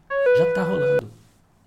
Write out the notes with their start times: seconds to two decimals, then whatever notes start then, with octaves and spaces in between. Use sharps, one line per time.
0.10 C#5
0.26 B4